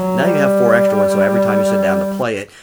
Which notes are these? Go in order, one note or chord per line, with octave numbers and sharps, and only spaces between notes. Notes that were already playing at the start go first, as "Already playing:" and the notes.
Already playing: F#3
G3